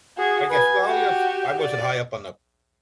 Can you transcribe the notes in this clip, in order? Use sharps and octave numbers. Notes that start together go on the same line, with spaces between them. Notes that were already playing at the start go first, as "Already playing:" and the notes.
F#4 G#4
B4 G#5
F#4 G4
D5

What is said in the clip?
I guess well, yes, I wasn't high up on the